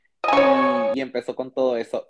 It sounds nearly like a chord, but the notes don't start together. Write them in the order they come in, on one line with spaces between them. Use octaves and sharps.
D#5 G#5 C#6 C#5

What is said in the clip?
y, y, empezó con todo eso.